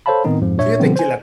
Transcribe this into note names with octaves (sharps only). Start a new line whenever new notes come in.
A4 C5 C#5 F5 A5 B5
A2 D#3 B3 C4 D#4
F2 G#2 F3
A#2 D4 C#5 E5
B2 D3 F3 G3 B3 C4
C5 G#5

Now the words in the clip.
Fíjate que la